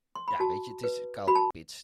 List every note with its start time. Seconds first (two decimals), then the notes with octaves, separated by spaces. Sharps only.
0.15 C6
0.28 B5
0.40 F#4 A5
0.84 B4
1.27 F#4 B5
1.35 A5